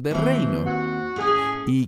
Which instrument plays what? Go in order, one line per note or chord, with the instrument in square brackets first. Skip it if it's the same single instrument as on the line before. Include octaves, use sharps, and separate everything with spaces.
[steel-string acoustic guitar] D#2 C4 [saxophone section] E3
[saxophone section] F#4
[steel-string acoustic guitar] A2 C#4 [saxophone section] G#4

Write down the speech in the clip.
de reino. Y